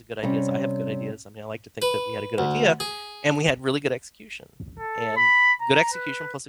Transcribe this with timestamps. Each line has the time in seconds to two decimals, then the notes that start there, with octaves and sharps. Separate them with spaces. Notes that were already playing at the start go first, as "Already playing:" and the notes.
0.23 C3 G3 C#4
1.82 B4
2.38 D2
2.80 G#4
4.79 A4
5.17 B5
5.61 A#5
5.93 B4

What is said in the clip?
a good ideas. I have good ideas. I mean, I like to think that we had a good idea, and we had really good execution. And good execution plus